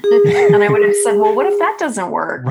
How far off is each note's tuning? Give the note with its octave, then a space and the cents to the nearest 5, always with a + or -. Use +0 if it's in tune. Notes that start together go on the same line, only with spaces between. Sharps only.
G#4 -30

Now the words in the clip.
and I would have said, Well, what if that doesn't work?